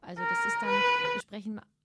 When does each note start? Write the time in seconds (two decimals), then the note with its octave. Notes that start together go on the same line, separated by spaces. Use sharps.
0.19 A#4
0.66 B4